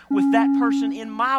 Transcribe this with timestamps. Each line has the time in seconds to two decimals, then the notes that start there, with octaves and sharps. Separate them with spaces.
0.10 C#4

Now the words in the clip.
with that person in my